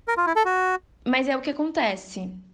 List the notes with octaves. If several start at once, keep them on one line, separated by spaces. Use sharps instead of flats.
A#4
F4
E4
A4
F#4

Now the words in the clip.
Mas é o que acontece.